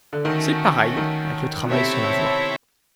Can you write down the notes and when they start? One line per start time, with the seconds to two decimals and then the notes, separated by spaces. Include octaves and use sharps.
0.13 D3
0.24 D#3 A3 C#4 F#4
0.97 D#3
1.66 B2
1.70 C3 C4 E4 A4 C#5 E5